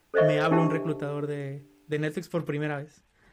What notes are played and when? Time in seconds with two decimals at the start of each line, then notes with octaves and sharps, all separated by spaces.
0.14 A4 C5 D#5 E5 C#6
0.51 D4 D#4 G4 E5 A5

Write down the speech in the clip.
me habla un reclutador de, de Netflix por primera vez.